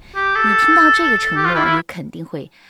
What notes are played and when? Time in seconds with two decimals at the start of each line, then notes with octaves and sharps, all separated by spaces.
0.16 G4
0.36 A4
1.36 G4
1.46 F4
1.55 E4
1.65 E4